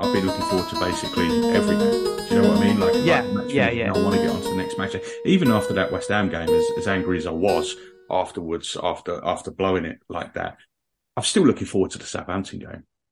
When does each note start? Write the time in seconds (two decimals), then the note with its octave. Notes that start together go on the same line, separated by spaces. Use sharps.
0.03 B3
0.15 C#4
0.28 D#4
0.41 E4
0.50 D#4
0.57 E4
0.75 E4
0.92 D#4
1.05 C#4
1.17 B3
1.29 A#3
1.42 A#3
1.54 G#3
1.67 G#3
1.80 A#3
1.92 F#4
2.05 G#4
2.18 G#4
2.30 A#3
2.43 G#3
2.55 A#3
2.68 C#4
2.81 A#3
2.93 B3
3.94 G#3
4.11 A#3
4.28 C#4
4.45 A#4
5.46 B4
6.47 A#4
7.48 F#4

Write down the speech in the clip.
I've been looking forward to basically every game. Do you know what I mean? Like, yeah, like yeah, yeah. I want to get on to the next match. Even after that West Ham game, as, as angry as I was afterwards, after after blowing it like that, I'm still looking forward to the Southampton game.